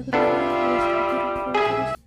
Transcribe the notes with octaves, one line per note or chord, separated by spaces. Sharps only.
G3 B3 D4 F4 A4 E5
G#4 E5 G#5